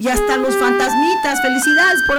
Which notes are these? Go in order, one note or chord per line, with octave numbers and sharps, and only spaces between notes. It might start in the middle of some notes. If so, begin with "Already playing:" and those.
G#4
G4
A5
F#5
G6